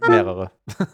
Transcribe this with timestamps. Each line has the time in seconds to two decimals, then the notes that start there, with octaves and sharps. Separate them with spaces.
0.03 A#4
0.08 F4 A4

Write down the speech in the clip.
mehrere.